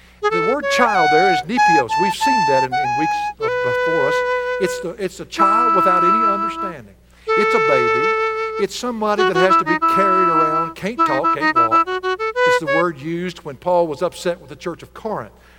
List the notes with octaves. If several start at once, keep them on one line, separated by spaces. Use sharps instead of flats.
G#4
A4
C#5
G#5
F#5
G#5
A5
A5
F#5
G#5
A4
B4
E4
A4
F#4
F#4
E4
D#4
E4
E4
D#4
E4
D#4
E4
E4
F#4
F#4
A4
B4
C#5